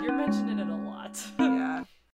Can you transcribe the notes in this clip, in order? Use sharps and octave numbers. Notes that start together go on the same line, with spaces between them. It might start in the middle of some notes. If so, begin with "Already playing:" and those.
Already playing: D#4
C#4
G#3
C4